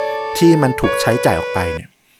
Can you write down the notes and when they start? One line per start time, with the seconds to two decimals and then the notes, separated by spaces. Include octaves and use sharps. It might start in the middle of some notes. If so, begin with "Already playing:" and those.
Already playing: A4 C#5 D5
0.84 B4 C#5